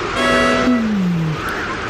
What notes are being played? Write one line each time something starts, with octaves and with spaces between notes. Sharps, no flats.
B3 C#5 E5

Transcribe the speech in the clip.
Hmm,